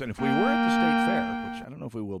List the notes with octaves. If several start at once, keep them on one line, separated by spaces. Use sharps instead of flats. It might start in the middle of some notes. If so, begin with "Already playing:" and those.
A#3 G5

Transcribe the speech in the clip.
And if we were at the State Fair, which I don't know if we will